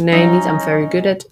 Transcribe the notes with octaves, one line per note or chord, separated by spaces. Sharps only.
F3 F#3 C#4 D#4 E4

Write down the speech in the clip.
Nee, niet I'm very good at.